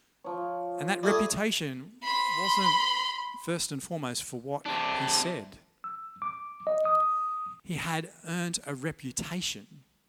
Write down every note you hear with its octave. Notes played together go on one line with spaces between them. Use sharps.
F3 C#5
G3 A3 G#4
B5 C6
C3 D4
E6
D6
D#5
D#6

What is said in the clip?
and that reputation wasn't first and foremost for what he said. He had earned a reputation